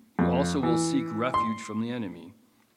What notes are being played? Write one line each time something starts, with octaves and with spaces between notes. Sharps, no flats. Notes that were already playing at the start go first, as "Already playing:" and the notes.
F2
E3
C6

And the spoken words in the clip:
you also will seek refuge from the enemy.